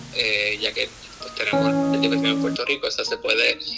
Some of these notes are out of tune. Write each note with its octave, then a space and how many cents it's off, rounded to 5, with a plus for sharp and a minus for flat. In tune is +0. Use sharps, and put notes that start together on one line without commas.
E3 +0 C#4 +0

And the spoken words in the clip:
eh, ya que pues, tenemos DPF en Puerto Rico, esa se puede